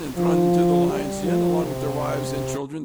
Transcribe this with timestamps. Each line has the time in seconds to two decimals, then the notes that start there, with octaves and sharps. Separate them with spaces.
0.15 F3
0.88 G3
1.25 F3
1.61 C3